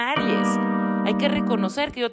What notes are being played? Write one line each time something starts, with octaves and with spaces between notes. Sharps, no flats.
G3 A#3 B3 D#4 D5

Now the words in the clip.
Aries. Hay que reconocer que yo